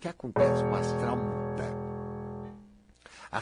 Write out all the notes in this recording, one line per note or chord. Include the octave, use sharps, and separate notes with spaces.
E1 C#5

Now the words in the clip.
que acontece? O astral muda. A